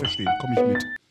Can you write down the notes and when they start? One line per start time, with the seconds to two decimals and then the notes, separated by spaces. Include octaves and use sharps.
0.05 F#7
0.26 F#5
0.57 B3
0.75 A6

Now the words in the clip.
verstehen. Komme ich mit.